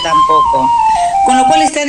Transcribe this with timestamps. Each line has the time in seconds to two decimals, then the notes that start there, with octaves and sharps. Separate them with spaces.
0.11 C6
0.28 C6
0.45 A#5
0.62 A#5
0.78 A5
0.96 F5
1.13 G5